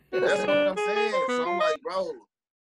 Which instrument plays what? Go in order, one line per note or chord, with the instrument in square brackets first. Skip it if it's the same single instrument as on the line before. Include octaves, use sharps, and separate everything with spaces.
[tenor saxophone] F#4
G#4
D4
G#4
G#4
C5
B3
F4
D#5